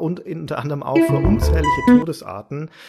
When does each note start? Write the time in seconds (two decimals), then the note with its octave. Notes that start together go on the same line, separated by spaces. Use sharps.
0.95 E4
1.09 C#3
1.24 G1
1.42 D2
1.64 B5
1.87 B3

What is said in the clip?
und unter anderem auch für unzählige Todesarten.